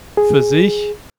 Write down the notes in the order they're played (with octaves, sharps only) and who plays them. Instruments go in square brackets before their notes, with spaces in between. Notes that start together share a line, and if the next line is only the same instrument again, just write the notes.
[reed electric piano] G#4